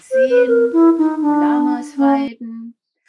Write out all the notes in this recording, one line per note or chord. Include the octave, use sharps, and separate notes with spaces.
C5
B4
A#4
E4
D#4
D4
C#4